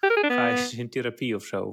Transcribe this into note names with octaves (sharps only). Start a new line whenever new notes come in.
G4
A#4
G#4
D4
B3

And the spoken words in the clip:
ga eens in therapie of zo.